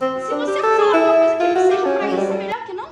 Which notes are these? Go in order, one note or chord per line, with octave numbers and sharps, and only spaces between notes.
C4
D4
G4
A4
G#4
E4
F4
F#4
G4
C#4
G#3
F#3
G3